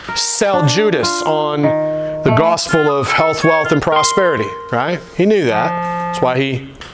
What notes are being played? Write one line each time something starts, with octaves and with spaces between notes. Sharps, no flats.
A#4
D4
F4
D#3
A3
F4
D#6
A4
C#5
F4
A#4 C6
F3